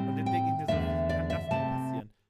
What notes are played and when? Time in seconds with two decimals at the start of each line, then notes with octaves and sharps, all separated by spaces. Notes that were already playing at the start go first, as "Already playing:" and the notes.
Already playing: A2 G3 C4
0.26 G5
0.68 E2 D3 A3 E5
1.09 D5
1.30 E5
1.51 C3 A3 C4 A5